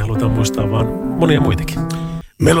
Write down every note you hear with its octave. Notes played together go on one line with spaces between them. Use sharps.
C4
G3
G3
A3
C3
C3
E3
D#3
E3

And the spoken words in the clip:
halutaan muistaa, vaan monia muitakin. Meillä